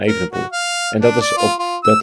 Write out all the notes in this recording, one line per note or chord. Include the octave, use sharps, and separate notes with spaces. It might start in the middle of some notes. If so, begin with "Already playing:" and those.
A#4
F#4
F5
D4
D5
F4
F4
E6